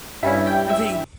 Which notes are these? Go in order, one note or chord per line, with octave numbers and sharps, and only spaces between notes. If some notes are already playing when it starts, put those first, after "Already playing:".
G2 G3 C#4 E4 E5
G5
E5